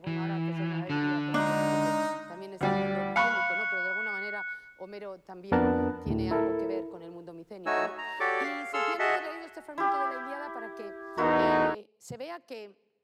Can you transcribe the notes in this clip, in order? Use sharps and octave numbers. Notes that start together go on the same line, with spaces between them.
E3
D3 D4
G#3 D4 D#4 A#5
D2 G3 D5
F5 B5 C#6 F#6 C#7
F2 B3 D4 A#4 A5 F#6
D2 A2
E4 A4 A#4
A3 D#4 F#4 C#5 G#5 E6
A#5
F#4 G4 A4 C#5 D5 D6
F5
G#4 A4 F5 C6 E6 F6
F#4 G#4 D#5 E5 F#5 A5
E4 G4
E2 B2 D#4 E4 F#4 A#4